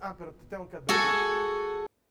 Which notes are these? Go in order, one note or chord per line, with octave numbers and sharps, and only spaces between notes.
F#4 G#4 A4